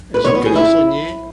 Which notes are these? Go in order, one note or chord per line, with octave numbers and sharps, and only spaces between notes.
B4
C#5
B3
G#4
E4